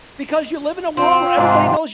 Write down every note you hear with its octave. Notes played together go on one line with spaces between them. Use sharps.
C4 F4
G#2 C3 D4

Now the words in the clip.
because you live in a world where everybody knows